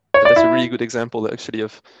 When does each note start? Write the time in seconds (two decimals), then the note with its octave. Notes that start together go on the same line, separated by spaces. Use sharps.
0.14 C#5
0.25 D5
0.36 E4